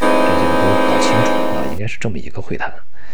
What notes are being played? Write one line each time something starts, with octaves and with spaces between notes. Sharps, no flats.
E3 F#3 G#3 A3 C4 D#4